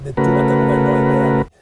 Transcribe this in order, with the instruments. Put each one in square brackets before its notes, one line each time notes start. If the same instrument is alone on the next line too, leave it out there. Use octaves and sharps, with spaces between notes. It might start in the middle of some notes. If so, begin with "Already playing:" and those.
[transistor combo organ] C#3 A3 F#4 A#4 B4